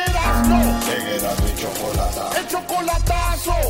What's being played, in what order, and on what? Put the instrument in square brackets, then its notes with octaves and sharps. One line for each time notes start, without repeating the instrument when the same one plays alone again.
[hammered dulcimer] A#2 C#3 G3 A#3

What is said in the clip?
Erasmo. En. El chocolatazo.